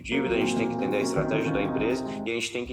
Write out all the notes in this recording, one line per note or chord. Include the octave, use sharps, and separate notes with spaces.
F#3 A#3
F#3
C4
A#2
A#2 A#3
F#3
C4
F#3
C3 A#3 C#4
D#3 C#4
C4 D#4
D#3
D#3 C#4 F4
C3
C4 D#4
C3
C3 C4
G#3